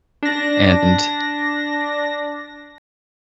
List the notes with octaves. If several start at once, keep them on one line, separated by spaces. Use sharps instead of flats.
D4 A#6